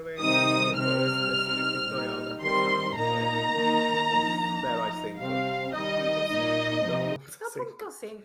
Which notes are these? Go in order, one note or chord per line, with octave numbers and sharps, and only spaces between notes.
C3 D#3 G3 C4 D#4 D#6
C3 G3 C4 F6
C3 G3 C4 D#4
A#2 G3 D#4
D#3 G3 C4 C6
A#2 A#3 D#4 A#5
D#3 A#3 D#4
F3 A#3 D#4
F3 D#4
C3 G3 C4 F5
D#3 G3 D#4 D#5
A#2 A#3 D#4
C3 F3 C4 D#4